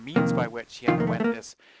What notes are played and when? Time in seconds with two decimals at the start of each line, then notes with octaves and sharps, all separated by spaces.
0.16 F2 C3 D#3 A#3
0.88 F2 C3 D#3 F4
1.00 A#3
1.07 A3
1.20 A3
1.24 A#3